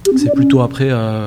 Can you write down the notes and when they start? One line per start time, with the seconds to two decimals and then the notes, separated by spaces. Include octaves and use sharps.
0.05 G4
0.13 C4
0.20 D4
0.28 D5
0.35 C#4